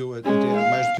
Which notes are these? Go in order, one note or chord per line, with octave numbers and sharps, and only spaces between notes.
G#3 C#4
F5